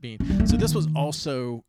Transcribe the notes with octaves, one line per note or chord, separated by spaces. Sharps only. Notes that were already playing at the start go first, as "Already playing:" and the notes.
C#4
G3
A3
A#3
D#3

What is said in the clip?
being. So this was also